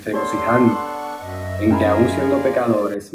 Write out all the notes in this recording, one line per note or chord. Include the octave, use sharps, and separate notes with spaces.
B3 D4 G4 A4 C#5 D5 C6
F#5 C#6
F#2 D#5 E5
C#4 F4 G#4 A#4 A#5 B5
D5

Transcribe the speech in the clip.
regocijarnos en que aún siendo pecadores,